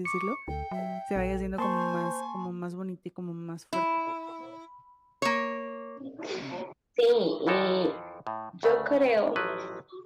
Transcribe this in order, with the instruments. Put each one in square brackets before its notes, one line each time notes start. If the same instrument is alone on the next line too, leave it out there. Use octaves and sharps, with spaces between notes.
[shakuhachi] C#6 [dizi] D6 [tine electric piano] C#7
[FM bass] D2 [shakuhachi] A4 [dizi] G5
[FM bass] F#3 [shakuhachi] E5
[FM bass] A#1 [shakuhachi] A4
[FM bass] A#3 [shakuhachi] C5 [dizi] G#5 [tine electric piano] A5 C6 C#6
[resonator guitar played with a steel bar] E4
A#3 C#5
[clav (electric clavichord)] F2 E3 F3 A4 A#4
A2
D2 C#3 A3
A1 F3 F#3 B4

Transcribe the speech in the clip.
decirlo, se vaya haciendo como más, como más bonita y como más fuerte. Sí, y yo creo